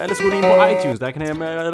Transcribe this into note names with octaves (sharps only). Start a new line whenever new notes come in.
B4
G4
D#4
F#3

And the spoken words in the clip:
Eller så går ni in på iTunes, där kan ni...